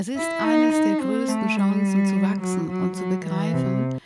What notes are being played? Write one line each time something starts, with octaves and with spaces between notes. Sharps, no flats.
E4
D#4
D#4
C4
A3
G3
F#3
F#3
F#3
E3
C3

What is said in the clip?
Es ist eines der größten Chancen zu wachsen und zu begreifen,